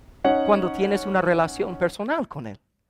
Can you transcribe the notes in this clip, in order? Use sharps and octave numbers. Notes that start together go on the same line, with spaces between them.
C#4 D#4 C#5 F#5